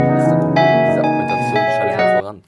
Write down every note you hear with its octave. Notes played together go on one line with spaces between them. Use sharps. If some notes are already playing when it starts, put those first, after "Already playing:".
Already playing: C#3 E3 B3 D#5 F#5
D#4
E3
C#3
F#4 E5 G#5
A#3
D#4
D#4 G#5
D#4
G#5
B2
G#4 E5 G#5
C#5
G#4
F#3 D#5 F#5